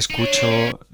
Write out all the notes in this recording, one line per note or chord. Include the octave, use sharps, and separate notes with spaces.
D#4
D4 C#5
C4
C#4